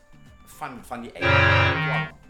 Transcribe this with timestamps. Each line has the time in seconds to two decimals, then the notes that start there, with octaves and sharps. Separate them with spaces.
1.21 F#2 A#2 C#3 C5 C#5 G5
1.71 D#3